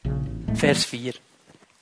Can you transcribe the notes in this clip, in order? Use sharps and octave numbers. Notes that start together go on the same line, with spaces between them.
A#1 C#3
A1
D1 A2 G#3 A3
A2 E3 G3 B3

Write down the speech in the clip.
Vers 4.